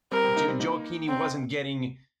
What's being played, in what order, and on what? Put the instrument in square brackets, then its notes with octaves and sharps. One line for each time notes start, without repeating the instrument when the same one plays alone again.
[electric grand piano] G3 C4 [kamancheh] A#4
[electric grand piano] G3 C4
A#3 D#4
G3 C4
A#3 D#4
[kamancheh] C4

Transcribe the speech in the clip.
Joe wasn't getting